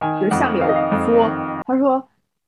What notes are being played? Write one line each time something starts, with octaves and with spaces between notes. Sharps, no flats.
D#3 G#5
F2 F#5
D#3 F5
D#5
F5
F2
D#3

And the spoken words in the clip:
就是相柳说，他说，